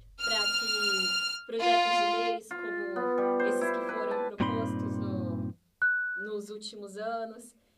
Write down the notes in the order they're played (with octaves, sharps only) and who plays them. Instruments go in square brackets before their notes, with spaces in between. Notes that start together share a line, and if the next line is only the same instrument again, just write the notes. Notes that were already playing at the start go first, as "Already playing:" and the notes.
[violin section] F6
F4
[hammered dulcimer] F4
B3
G3
C5
E4
B4
A5
[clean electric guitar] G2 A#2 C4 D#4 B5 C6
[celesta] F#6